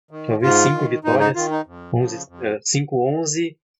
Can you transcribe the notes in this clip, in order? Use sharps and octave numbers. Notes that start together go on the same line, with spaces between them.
D#3
G#2 F4
D#3
G#2 D#4
D#4
D#3 F4
D#4
F2
C#3 F3
F2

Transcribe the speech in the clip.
talvez cinco vitórias 5-11